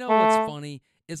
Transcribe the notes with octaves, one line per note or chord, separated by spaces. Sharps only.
A3